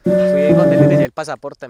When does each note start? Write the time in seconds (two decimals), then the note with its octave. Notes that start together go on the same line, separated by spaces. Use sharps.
0.06 F#3 D5
0.49 E3
0.64 C#3
0.79 D3